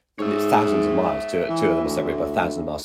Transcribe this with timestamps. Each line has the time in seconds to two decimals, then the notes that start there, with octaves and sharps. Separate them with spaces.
0.19 G#2 C#5 E5
1.49 E3
1.84 D2